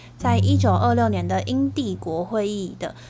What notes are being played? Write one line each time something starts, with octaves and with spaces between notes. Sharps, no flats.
G2 F#3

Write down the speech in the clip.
在一九二六年的英帝国会议的